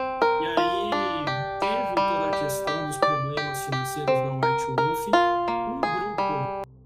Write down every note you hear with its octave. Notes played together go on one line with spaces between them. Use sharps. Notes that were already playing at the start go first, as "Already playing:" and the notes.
Already playing: C4
A#4
F4
D4
G4
G3
G3
G4
G4
D5
G4
G4
C4
A#4
A#4
F4
A#3
G#4
G3